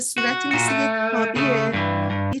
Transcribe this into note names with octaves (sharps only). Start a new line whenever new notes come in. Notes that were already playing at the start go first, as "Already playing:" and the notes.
F#4
A#2 F#4
A3
C#3 A3
G2 E3
G2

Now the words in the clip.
صورتی مثل یک هابیه یه